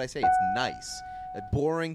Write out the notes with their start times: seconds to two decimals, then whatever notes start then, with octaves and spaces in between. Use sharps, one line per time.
0.23 F#5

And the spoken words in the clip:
I say, it's nice. Uh, Boring